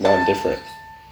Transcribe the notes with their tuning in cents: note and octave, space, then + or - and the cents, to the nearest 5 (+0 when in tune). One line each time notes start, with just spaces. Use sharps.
A5 +15